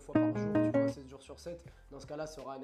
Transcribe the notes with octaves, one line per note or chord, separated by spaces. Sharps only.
A#2 D#4
G#3
A#2 D#4
A#2 C#4